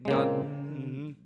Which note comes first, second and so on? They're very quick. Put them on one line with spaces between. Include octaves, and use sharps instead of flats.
G#3 C#3 A#3 C4 A#2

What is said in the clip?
Ja, mm -hmm.